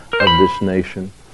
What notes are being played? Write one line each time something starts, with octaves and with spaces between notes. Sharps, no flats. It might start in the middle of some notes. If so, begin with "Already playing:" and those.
A#4
C5
B5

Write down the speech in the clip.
of this nation.